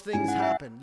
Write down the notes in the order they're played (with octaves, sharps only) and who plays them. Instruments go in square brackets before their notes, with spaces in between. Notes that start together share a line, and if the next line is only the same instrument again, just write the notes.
[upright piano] G#2 G#3 C#4 E4 [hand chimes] G#5
[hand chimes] F#5
E5